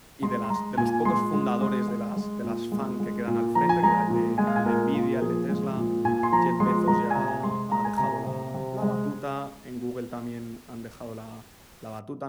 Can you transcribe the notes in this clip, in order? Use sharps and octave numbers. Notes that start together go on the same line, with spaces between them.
G#3 C6
C6
G#3 A#5
A#2 G#5
G#3 C6
G#3
G#3
G#3
G#3
A#2
G#3
G#3
A#2
F3 A#5
G#5
G#3 A#5
A#2
G#3 G#5
F5
G#5
A#2 A#4
A#2 F4
A#4
F3 G#4
G#3
A#2
A#2 G#5
C6
F3 A#5
G#3 C6
G#3 A#5
G#5
C3 A#5
G#3 C6
G#3 A#5
G#5
C3 A#5
C3
C3
G#3